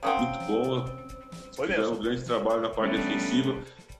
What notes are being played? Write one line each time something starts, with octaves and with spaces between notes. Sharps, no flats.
C#3 F#3 C4
G3 A3 B3 C#4 D4